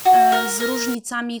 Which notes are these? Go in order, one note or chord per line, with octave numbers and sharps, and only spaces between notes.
F#4
A#4
A#4